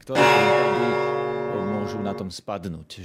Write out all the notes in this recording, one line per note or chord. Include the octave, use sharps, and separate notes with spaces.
A#2 C#3 F#4